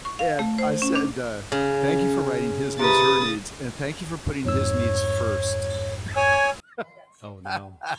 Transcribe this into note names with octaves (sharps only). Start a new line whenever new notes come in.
C#6
F5
A3
C5
C#4
D4
C#3 C#4
C3 G4 B4 D#6 A6
F2 G#2 C#5 E6
C#5 G#5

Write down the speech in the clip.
and I said, uh, "Thank you for writing his needs, her needs, and thank you for putting his needs first. Oh no.